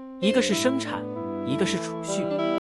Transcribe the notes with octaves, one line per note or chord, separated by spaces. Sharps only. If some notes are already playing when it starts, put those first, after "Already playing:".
Already playing: C4
G2 C5
A2 E4
B3 D4
G2 E4
A3
E3
G3
D4
B3 E4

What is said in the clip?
一个是生产，一个是储蓄。